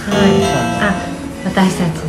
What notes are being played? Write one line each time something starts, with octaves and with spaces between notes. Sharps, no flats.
G2 D3 A3
F3 E4 C5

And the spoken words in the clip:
はい。あの。あ、私たち